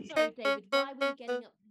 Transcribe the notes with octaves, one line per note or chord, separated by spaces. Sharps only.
D#4
C#4
C#4
C#4
B3